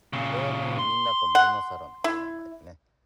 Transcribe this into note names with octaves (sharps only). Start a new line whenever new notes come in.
A#2 C#3
C6
F#5
E4